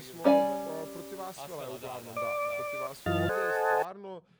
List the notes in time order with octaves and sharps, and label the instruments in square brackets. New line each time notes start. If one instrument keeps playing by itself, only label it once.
[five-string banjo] G3 C#4 D5 E5 G#5
[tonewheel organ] D5 D6
F#2 E3 F4 D#5 F6 A6
A4 C5 D#5 F#5 G#5 A5